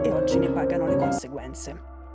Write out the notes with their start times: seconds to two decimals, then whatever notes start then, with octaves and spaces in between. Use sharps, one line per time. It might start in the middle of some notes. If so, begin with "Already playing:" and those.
Already playing: F1 F2 D#3 C#5
0.11 C5
0.30 F2 C#3 F3 A#4
0.59 C5
0.87 F2 C#3 G3 C#5
1.02 F5